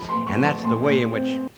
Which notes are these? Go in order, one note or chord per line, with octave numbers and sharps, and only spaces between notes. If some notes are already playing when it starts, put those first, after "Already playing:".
Already playing: F3 B5
C6
A#2
C#6
F3
C#6
A#2 C6
A#2
C4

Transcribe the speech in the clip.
And that's the way in which